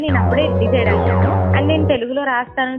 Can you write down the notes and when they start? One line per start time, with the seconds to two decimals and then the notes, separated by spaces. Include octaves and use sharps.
0.08 F#2
0.25 F2
0.31 C5
0.41 F#2 B4 C#5
0.65 C#5 D#5
0.78 B4 C#5
0.86 F#2
0.89 F2 G#4 A#4
1.06 F#2
1.22 G2
1.39 F#2
1.54 G2
1.71 F#2 G#4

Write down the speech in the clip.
నేను అప్పుడే డిసైడ్ అయ్యాను. అండ్ నేను తెలుగులో రాస్తాను.